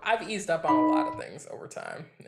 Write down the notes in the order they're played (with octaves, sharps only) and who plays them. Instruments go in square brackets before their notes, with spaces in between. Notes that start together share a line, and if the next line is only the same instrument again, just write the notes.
[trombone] D#4 [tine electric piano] B5